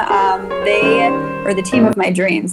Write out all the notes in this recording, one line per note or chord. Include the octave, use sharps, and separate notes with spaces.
G#4
A#4
C#5
C5
A#4
D#3 G3 C#4 C5
A#2 G3 C4 D#5